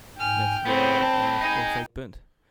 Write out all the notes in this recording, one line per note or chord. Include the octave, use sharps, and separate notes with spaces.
G#2 G5 G#5 F6
C#3 B3 C4 B5
C2 A5
D#4 D#5 G#5